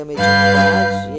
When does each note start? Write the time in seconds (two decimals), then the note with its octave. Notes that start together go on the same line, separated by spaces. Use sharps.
0.16 G2 B4 F5 G6